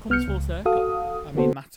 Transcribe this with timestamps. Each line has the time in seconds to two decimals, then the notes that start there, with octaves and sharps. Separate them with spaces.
0.09 C2 B3 F6 G6 C#7
0.28 C#2
0.65 F#4 A4 F5 D#6
1.35 D3 A#3 B3 F#4 A4 C5